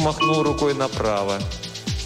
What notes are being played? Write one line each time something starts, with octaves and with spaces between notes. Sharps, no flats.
E4 C#6 D#7 F#7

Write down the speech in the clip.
махнул рукой направо.